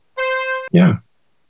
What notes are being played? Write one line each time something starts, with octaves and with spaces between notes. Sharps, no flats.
C5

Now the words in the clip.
Yeah.